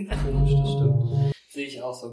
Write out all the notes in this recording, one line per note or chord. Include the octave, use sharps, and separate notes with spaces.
G1
C#3
C#3
A#2
C#3